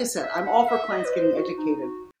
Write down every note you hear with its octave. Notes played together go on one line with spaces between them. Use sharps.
E5
F#5
F#5
E5
D#5
B4
C5
F#4
D#4
F#4